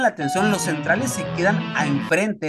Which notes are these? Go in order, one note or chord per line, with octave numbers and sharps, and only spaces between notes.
F#5
E2
A#4
D3
G2
B2
C#5
E2
E3
A3
F3
A2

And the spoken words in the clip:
la atención, los centrales se quedan a enfrente